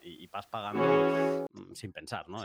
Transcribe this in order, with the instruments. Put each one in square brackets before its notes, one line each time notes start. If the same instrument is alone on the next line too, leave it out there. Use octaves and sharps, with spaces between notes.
[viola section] E3 C#4 F#4 G#4 C#5